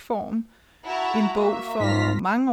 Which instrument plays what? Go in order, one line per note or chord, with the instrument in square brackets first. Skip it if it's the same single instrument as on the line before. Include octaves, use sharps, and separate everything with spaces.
[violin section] E4 A5 A#5 [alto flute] F#4 [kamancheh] F#5
[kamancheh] A#3 [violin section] E5
[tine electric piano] G#2 [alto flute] F4 [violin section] F6 A#6 B6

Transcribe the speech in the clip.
form, en bog for mange